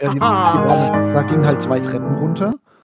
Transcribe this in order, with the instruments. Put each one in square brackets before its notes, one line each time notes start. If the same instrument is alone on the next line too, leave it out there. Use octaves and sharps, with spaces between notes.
[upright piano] G#2 C6
G#5
D#3 G#3
G5
G#2 D5
F3 A#3
C3
E3 A3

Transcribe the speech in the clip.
Ja, die die Haha.“ waren ja da gingen halt Ja. 2 Treppen runter